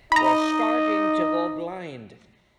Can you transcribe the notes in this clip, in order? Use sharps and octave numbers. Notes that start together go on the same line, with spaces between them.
D#4 D#5 A#5 B5